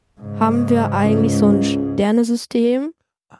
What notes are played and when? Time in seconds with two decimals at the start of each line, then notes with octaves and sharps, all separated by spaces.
0.21 G#2 C#3
1.04 C#2